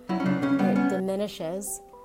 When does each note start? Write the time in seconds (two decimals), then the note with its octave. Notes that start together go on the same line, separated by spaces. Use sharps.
0.09 F#3 E4
0.20 C#4
0.26 C#3 D4
0.42 C#3 C#4
0.59 G3 B3
0.76 B3 C#4